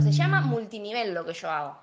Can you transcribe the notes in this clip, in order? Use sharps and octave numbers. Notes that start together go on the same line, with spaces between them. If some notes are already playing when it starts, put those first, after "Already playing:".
Already playing: D3